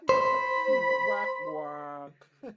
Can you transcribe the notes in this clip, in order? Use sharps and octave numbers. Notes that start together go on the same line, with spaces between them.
C5 B5